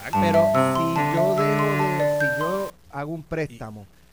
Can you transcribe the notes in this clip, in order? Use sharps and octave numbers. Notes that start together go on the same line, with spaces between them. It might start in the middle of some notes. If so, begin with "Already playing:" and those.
G2 A5
E5
C3 E6
C6
D3 A5
E5
D3 E6
C6
A5
D5
G6
C6